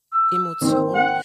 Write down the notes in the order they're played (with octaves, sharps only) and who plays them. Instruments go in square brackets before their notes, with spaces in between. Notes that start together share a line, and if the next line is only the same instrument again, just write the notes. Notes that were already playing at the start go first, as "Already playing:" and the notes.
[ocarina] E6
[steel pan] D#3 C4
[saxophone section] F#5 [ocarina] G5